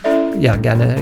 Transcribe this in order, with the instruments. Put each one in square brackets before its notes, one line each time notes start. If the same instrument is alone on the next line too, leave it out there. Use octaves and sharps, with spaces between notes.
[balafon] C#4 E4 A4 D5 E5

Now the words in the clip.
ja, gerne.